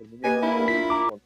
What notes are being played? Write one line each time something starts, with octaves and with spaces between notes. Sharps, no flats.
A#3 G4 B4 D#5 G#5
D4 E4 A#4 B5
F4 B6
A#5 D6